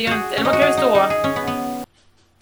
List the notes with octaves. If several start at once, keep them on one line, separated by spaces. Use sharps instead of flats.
F#4 G#4
C#4
D#4
F#4
G#4
D#4
D#4
G#4
C#4
B3
B3